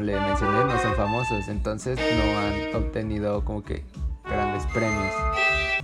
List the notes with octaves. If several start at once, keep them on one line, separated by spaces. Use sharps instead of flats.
D4 D5
G4 B4
F#4 C5 D#6
A5
D#4 A#4
G#3 F#4
A3 D#6 C7
G4 E5